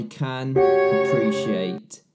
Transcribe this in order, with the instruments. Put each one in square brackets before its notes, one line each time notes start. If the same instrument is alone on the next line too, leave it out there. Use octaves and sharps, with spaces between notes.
[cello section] C#3 A3 C#5 [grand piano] F#4 G4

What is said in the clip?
can appreciate